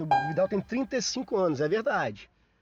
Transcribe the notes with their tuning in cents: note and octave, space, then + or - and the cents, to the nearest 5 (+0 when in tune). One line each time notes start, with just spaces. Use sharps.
G5 +35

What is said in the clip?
O Vidal tem 35 anos, é verdade.